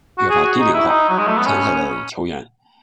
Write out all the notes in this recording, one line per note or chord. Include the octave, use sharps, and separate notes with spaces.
F#4
G#4
F#4
D#4
E4
D#4
F#3
G#3
A3
B3
C#4